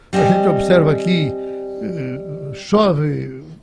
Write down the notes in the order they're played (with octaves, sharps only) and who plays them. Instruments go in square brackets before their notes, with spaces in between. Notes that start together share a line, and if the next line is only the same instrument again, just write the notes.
[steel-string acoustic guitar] G3 C4 D#5 G#5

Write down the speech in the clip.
A gente observa aqui, chove